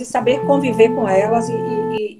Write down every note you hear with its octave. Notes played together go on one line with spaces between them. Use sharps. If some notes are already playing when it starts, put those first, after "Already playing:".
C3 A4
F3
C3 A4
B3
C3 A4
F3
C3 A4
B3